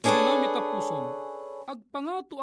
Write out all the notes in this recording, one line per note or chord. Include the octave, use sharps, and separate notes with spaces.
C#4 D4 G#4 A4 B4 C#5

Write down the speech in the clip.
kinunami tapusom, agpangato